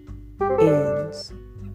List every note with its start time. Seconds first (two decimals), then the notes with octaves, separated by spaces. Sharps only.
0.41 G4
0.49 C4
0.58 A4
0.67 D4